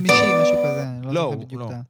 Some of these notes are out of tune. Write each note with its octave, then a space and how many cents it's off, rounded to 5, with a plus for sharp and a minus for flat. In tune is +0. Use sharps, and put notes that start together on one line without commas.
B3 +0 D5 +5